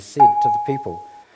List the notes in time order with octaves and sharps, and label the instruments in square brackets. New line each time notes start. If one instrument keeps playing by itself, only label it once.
[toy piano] G#5